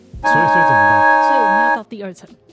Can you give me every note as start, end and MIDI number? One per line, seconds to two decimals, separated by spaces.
0.24 1.74 63
0.24 1.74 73
0.24 1.74 80